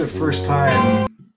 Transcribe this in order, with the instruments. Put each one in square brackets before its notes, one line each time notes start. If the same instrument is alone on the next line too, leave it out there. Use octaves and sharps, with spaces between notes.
[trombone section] F#2
[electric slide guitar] G#2 G4 [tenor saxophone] C5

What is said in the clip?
it first time